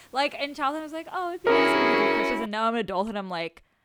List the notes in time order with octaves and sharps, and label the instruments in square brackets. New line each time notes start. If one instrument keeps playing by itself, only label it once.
[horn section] G2 E3 G#4 [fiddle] C#4 F#4 [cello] E4 [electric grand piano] A#4